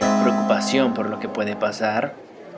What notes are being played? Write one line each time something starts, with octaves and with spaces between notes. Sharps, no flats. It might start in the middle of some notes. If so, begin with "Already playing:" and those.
G#2 C4 B4 E5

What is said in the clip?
preocupación por lo que puede pasar,